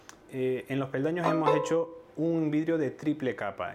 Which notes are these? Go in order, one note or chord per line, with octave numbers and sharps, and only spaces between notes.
C#3 F4 D#5
A4 B4 C5